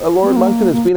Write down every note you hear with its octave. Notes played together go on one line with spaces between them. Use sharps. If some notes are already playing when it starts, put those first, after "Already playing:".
A#3
C4
A#3
A#3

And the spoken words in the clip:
uh, Lord Monckton? It's been